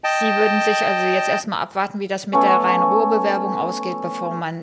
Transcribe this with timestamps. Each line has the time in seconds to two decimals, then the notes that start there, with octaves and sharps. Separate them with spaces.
0.04 D#5 G5 A5
2.33 A3 B3 C#4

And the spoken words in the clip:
Sie würden sich also jetzt erstmal abwarten, wie das mit der Rhein-Ruhr-Bewerbung ausgeht, bevor man